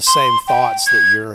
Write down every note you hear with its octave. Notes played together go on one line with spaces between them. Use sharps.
C6
G5
G#6